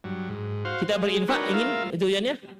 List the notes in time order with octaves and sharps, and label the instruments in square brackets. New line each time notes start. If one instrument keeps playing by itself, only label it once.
[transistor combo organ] G2 F#3
G#2
F#4 C5 F5
G#3
D4 D#4 F#4 A#4 B4 C#5
F4 A#4 E5 F5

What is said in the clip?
Kita berinfak ingin tujuannya